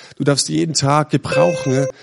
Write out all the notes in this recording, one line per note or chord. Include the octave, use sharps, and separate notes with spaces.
C5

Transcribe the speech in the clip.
du darfst jeden Tag gebrauchen,